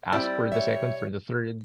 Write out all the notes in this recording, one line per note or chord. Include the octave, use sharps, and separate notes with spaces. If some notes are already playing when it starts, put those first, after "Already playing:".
G3 C4 E4 D5
C#5 E5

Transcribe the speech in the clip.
ask for the second, for the third.